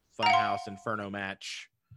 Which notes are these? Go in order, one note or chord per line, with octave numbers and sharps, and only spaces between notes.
F5 F#5 A#5 C6